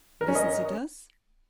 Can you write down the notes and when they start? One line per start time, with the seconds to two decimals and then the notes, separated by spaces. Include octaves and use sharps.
0.21 A#4
0.28 C#4
0.35 D#5